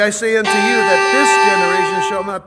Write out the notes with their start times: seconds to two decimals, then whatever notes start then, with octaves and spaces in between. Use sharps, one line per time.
0.45 G4 A5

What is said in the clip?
I say unto you that this generation shall not